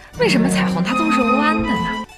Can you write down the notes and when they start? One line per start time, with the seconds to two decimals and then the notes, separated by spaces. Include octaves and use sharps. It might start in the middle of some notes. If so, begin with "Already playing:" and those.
0.18 D#3 F#3 A3
0.55 C4 G5
0.86 A3 D#6
1.64 B5